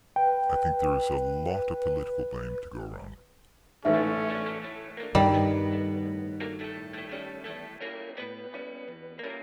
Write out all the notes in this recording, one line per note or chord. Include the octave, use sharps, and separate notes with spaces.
B4 G5
A1 G#2 A3 C#4 B4 E5
G2 D#3 G3